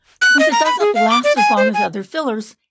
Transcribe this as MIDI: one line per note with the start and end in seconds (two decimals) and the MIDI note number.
0.22 0.37 90
0.39 0.48 75
0.52 0.63 82
0.66 0.76 83
0.80 0.93 68
0.95 1.09 77
1.10 1.19 86
1.24 1.32 74
1.37 1.53 80
1.57 1.68 72
1.74 1.84 80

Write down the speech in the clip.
since it doesn't last as long as other fillers